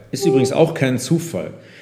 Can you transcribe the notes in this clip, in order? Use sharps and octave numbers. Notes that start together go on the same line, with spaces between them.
G4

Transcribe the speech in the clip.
Ist übrigens auch kein Zufall.